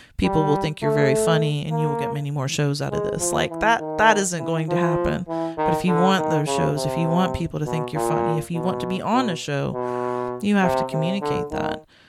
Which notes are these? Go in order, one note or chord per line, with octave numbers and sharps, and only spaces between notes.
G3
A3
A#3
G#3
F3
E3
D#3
E3
F3
E3
D#3
D3
D#3
C#3
C3
B2
A#2
B2
B2
B2
C3
C3
D3
D#3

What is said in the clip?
People will think you're very funny and you will get many more shows out of this. Like that that isn't going to happen. But if you want those shows, if you want people to think you're funny, if you want to be on a show, you have to communicate that.